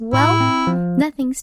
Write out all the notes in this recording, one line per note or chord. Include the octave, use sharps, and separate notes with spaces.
A2 E4
C4
F3